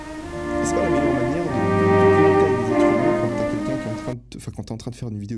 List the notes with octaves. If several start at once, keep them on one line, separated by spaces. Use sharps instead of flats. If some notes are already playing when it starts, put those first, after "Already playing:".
Already playing: D#4
D#2 D#3 A#3 D4 F4
G2 F3 C4 D#4 G4
A#2 G#3 C4 D4 F4
D#4
D4
D#4